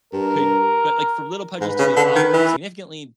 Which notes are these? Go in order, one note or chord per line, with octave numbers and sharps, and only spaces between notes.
G2 A#4
G#2 B4
C#3
D3
D#3
E3